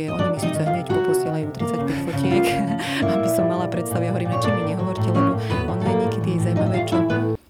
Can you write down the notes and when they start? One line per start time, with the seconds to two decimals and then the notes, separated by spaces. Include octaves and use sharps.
0.08 D#5
0.18 F#3 D4 D5
0.36 C3
0.42 D#4 D#5
0.54 D#3
0.66 F4 F5
0.72 C3
0.89 F#3 F#4 F#5
1.07 C3
1.25 D#3
1.42 C3
1.60 A#3
1.78 C#3
1.96 F3
2.13 C#3
2.23 F#5
2.31 A#3 F4 F5
2.49 C#3
2.67 F3
2.84 C#3
3.01 A#3 E4 E5
3.19 A#2
3.38 G3
3.55 A#2
3.73 A#3
3.91 A#2
4.08 G3
4.25 A#2
4.32 C#5
4.43 A#3 D4 D5
4.62 A2
4.79 F#3
4.97 A2
5.14 A#3 C#4 C#5
5.32 A2
5.49 F#3 B3 B4
5.68 A2
5.81 A4
5.85 G3 A#3 A#4
6.03 A2
6.21 E3
6.38 A2
6.55 G3 D#4 D#5
6.66 E5
6.73 A2 F4 F5
6.91 E3 E4 E5
7.09 A2 B3 B4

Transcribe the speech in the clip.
je. Oni mi síce hneď poposielajú 35 fotiek, aby som mala predstavu. Ja hovorím, na čím mi nehovorte, lebo mm. ono je niekedy aj zaujímavé, čo,